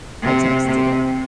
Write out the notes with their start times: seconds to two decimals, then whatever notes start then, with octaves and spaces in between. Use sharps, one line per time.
0.22 C3
0.65 C3